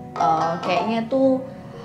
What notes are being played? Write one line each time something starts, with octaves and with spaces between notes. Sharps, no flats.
G#3 C4 F5
E3 C4
C4 D#4 C#5
F5 A5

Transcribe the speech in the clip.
eh, kayaknya tuh